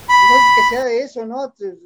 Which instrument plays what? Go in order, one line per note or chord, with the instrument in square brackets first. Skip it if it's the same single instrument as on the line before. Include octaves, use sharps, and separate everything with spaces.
[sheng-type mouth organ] B5